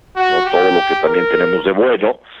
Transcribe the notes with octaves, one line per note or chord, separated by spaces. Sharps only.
F#4
G4
A#4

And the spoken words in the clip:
¿no? Todo lo que también tenemos de bueno,